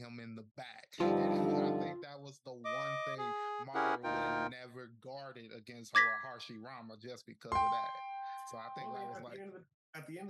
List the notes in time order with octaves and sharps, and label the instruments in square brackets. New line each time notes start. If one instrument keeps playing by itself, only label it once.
[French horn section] G2 D3 D#4 [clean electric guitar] F3 C4 [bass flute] G3 [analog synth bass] F4
[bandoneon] D#5 D6
G#4
C#4 E4 G4 G#4 A#4 F#5
D2 D#4 F4 A#4 G5
[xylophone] D6 G#6 A#6 B6
[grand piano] G5 C6